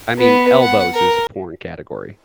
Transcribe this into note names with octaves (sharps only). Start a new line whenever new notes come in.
B3
F#5
A#4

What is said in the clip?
I mean, elbows is a porn category.